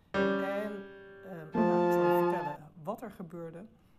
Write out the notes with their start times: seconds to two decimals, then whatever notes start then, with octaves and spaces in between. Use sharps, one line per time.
0.14 G3 C#4
1.55 F3 A3 A#3 A5